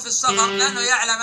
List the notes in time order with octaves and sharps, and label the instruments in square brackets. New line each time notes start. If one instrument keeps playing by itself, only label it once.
[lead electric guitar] G3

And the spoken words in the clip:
في السفر لأنه يعلم